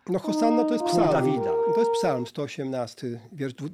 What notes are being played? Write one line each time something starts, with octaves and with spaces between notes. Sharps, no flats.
D#4
F4
G4
A#4